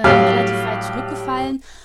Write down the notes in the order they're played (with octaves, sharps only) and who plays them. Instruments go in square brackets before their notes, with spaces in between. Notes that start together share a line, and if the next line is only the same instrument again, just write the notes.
[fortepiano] A2 F#3 G3 G4 F5 F6